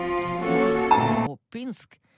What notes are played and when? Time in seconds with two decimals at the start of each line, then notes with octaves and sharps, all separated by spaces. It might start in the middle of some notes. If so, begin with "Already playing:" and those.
Already playing: F3 C4 F4
0.40 A#3 C#4 F#4 A4 C#5
0.91 A#2 A3 C4 A5